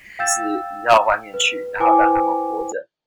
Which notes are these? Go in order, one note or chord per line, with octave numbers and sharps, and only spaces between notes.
F5 G5 E6 G6 A6 E7
B4
E4 B4 C5 G5 G#5 D6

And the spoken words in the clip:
就是移到外面去，然后让他们活着。